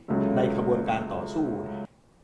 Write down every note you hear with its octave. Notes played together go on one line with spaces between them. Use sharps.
C#2 C#3 F#3 A3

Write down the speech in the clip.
ในขบวนการต่อสู้เนี่ย